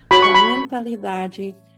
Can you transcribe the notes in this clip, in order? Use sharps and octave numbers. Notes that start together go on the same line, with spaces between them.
F#4 C#5 B5
C#6
B5